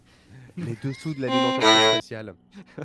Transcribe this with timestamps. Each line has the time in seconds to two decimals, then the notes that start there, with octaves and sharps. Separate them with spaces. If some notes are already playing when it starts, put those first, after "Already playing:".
1.29 C4
1.62 A2 E4 A#6